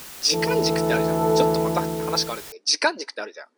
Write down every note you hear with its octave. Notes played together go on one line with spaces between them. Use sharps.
D2 E3 A4